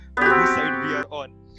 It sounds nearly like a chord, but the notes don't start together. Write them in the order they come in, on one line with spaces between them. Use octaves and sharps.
B3 G4 F#4 C4